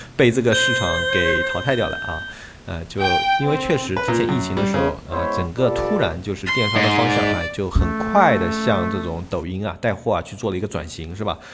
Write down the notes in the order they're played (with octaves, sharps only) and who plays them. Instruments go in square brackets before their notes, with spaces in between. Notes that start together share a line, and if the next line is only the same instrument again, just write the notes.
[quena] C5 [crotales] G6 G7
[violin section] G5
C4
[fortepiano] B4
A#2
F#2
G3
C#3
[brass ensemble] G#3 B3 C#4 E4 C5 C#5
F4 G4 A4 B4 D5
[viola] C6
[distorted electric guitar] G#2
[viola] D5
[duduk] A3 [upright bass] C#4